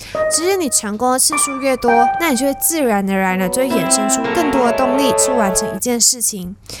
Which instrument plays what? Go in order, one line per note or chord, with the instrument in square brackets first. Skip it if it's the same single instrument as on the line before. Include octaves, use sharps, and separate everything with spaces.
[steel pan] D#5
D6
G5
[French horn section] F#3 B3
[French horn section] C4 [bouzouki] E4 [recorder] C5
[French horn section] C#3 F#3 [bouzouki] A#3 A4 A#4 [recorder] F5
[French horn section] G#3 A3 [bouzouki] E4 [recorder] C#5